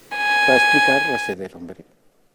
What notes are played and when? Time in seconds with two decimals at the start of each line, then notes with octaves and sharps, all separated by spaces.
0.16 G#5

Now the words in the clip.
va a explicar la sed del hombre.